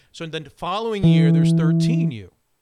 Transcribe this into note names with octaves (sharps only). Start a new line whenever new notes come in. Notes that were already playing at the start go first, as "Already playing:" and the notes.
E3